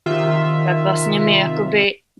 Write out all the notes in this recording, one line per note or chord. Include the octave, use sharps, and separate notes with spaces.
C3 D#3 F4 E5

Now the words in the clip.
pak vlastně mi jakoby